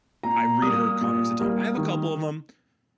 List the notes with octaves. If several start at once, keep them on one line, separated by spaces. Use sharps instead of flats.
A#2 A#5
G3 A#3 D#6
A#2
G3 A#3
D#3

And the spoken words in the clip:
I read her comics a ton. I have a couple of them.